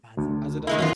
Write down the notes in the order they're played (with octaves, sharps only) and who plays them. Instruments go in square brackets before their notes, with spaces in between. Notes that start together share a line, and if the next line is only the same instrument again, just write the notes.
[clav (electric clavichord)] D2
[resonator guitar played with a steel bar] D#3 G#3 A#3 [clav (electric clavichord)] E4
[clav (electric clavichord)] F#2 E3 [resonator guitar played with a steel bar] A#3 B3 F4